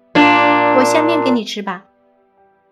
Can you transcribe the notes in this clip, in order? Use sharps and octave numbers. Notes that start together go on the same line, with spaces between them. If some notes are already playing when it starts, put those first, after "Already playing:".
A#2 D4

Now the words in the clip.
：“我下面给你吃吧。”